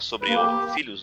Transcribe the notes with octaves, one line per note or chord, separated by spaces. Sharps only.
B4
A#3
G4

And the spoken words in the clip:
sobre o Filhos